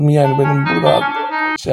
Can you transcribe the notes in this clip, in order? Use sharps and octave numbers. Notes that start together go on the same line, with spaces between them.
D4
C#4
D#4
D4
C#4
D4
D#4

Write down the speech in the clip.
mu yani benim burada şey